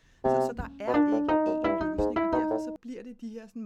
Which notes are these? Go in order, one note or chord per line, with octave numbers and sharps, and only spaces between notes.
C3 B3
C#4
B2
A#2 D4
A2
F2 D#4
F#2
G2 E4
D#4
G#2 D#4
E4
B2 D#4
A2